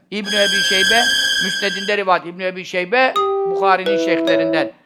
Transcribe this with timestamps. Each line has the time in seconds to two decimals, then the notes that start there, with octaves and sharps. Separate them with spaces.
0.26 G6 G#6
3.16 G4 D#6
3.86 E4 B4
4.27 C#5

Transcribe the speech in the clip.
İbn Ebi Şeybe Müsned'inde rivayet. İbn Ebi Şeybe Bukhari'nin şeyhlerinden